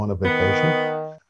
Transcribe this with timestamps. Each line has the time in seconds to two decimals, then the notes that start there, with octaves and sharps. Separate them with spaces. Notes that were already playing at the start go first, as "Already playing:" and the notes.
0.25 D#3 B3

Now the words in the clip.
on a vacation